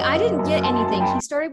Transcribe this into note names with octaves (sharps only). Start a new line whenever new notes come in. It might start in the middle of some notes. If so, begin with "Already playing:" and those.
Already playing: F#2 D#5 F#5
F#1
F#2
F#3 A5 C6
F#2
G5 B5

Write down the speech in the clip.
I didn't get yeah. anything. He started